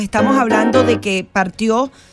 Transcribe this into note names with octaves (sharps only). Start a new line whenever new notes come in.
G#3 C4 D#4 A4 C5 D5
C4 C#4 D#4 F#4 A4 A#4
G2 G3 A#3 D#4 C#5 D5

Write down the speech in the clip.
Estamos hablando de que partió